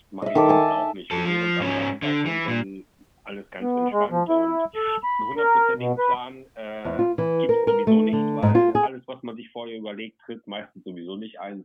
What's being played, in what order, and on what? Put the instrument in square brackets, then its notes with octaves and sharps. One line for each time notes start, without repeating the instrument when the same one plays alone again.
[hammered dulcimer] D#5 E5
D#3 A4 D6
E5 G#5 A5
[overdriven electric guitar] F2 A4
F3
G#2 C#4
D3
E3
A#2
[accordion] B3
G#3
F3
E4
A4
B5
A#4
B2
B4
[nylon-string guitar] E2
F4
E3
A#4
A#4
A3
D3
G#2
F4
G#4